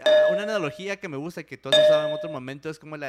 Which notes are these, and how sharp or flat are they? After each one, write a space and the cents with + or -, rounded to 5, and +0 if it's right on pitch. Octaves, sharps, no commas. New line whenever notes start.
D#5 -30
D#5 -35